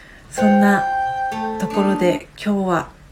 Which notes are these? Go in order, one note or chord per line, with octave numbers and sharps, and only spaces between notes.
F4 C5 F#5 G5
A3
D4 D#4